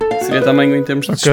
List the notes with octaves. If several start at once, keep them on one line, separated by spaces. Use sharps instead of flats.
A4
F5
F#4
D#5
B4